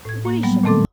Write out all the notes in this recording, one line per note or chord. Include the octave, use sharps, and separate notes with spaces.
A2 G#6
A#3
F#3 G3 B3
A#2 D#3 A3 C4 A4 D6